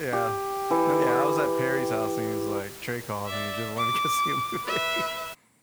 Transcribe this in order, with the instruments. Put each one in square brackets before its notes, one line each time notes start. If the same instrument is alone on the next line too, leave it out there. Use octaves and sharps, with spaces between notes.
[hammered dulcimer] G4
E3
[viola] D5 E5
D6
B4 E5